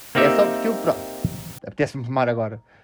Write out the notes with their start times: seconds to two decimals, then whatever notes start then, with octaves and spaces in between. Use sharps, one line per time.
0.15 A#3 C4 D#4 G4 E5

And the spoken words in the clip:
É só porque eu, pronto, apetece-me fumar agora.